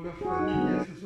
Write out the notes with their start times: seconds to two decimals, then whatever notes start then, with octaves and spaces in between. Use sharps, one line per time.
0.21 F#4 G#4
0.39 D#4
0.54 D3 F#3 B3
0.69 B3